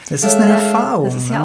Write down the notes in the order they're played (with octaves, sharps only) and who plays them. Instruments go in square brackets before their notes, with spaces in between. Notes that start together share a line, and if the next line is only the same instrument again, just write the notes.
[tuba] G#3 [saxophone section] D4 E5 F5 [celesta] A4 C#5